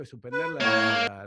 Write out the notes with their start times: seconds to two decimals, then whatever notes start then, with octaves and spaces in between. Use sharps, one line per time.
0.32 B4
0.60 A2 A#3 C#5